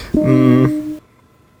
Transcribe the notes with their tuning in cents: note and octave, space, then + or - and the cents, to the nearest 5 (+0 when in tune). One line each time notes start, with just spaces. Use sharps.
D#4 -40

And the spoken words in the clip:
mm,